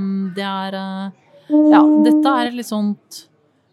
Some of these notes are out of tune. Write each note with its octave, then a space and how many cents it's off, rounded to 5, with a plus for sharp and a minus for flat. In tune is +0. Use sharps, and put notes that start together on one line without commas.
D#4 -45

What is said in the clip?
det er eh, Ja, dette er et litt sånt